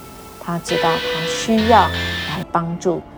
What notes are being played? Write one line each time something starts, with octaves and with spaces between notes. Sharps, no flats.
D3 A3 B4
F2 A#3 F#4 A6
D2 C4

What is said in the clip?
他知道他需要来帮助